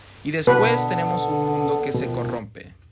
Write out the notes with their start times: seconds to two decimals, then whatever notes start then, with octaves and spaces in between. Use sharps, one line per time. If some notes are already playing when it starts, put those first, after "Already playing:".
0.47 B2 D3 B3 A4 B4
1.95 B2 D#3 F3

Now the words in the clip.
Y después tenemos un mundo que se corrompe,